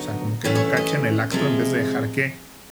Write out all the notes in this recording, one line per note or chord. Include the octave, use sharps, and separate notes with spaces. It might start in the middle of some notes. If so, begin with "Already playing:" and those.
Already playing: D3 F#3 B3 D#4
E3 A3 C#4 E4 G4
C#5
D#5
C3 F3 G#3 E5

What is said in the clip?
sea, como que lo cacha en el acto en vez de dejar que